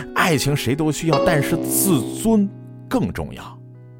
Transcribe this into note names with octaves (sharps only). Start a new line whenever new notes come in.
C2 C#5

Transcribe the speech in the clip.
爱情谁都需要，但是自尊更重要。